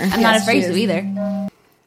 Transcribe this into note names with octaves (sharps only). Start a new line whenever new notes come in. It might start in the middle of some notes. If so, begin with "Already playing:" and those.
G5
G3 F5 G#5
A#2
G3
G3
G3 D#5 G5